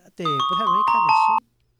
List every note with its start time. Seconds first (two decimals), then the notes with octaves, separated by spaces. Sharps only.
0.25 D#6
0.40 C#6
0.53 C#6
0.67 C6
0.88 A#5
1.09 A5